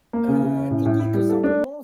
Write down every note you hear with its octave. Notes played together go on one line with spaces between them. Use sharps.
A#3
C#3
C#3
C#4
A2
A2
E4
G3
A4
D4